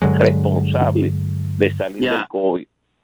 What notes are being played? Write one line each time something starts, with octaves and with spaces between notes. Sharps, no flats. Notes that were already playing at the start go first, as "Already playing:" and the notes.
G2 D3 F#3 G#3